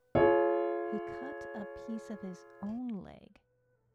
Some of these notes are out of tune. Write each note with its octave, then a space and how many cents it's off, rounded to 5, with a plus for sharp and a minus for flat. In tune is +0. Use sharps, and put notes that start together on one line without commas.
F4 -15 G#4 +45 C#5 +0